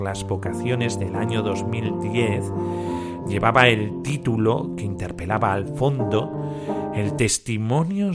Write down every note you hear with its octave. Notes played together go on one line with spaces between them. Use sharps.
G2
F3 A#3
G2
F3 A#3
G2
F3 A#3
G2
F3 A#3
F2
C3 F3
F2
C3 F3
F2
C3 F3
F2
C3 F3
D3
G#3 D#4 G4
D3
G#3 D#4 G4
D3